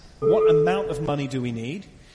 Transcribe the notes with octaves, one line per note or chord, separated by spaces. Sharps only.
A4
F4
A4